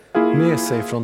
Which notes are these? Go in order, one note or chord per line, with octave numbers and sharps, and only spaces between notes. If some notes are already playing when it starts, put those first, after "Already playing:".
A#3 E4 F4 G#4 F5